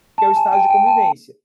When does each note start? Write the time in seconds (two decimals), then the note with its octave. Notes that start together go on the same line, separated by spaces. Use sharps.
0.18 A5
0.36 G#5
0.52 G5
0.70 G5
0.87 A5